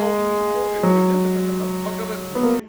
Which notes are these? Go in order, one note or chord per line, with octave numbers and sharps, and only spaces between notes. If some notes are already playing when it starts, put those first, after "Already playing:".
Already playing: G#3
F#3
B3
A#3